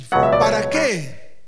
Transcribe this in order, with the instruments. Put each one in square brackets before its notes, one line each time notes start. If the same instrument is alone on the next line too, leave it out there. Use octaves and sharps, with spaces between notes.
[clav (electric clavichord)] C#2 B2 F#3 B3 [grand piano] F#5
[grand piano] E5
D5
C#5
[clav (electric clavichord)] B2 G3 D4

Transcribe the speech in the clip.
fue. ¿Para qué?